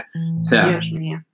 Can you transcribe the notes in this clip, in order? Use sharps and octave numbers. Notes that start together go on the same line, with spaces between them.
E3
A2
A2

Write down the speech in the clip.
O sea, Dios mío.